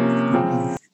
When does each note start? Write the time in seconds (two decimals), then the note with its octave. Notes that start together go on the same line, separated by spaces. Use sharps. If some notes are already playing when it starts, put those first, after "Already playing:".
Already playing: C3 F3 A#3 C#4
0.33 C#3 F3 C4